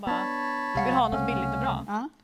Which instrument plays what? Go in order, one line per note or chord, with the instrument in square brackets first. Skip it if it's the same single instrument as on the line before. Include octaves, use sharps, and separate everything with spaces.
[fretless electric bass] B3 D4 [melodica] C#5 A5 B5
[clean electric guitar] C2 F5 F#5
[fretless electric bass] C#3 A3 C4 [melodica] C#4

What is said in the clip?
bara mm. vill ha något billigt och bra. Ja.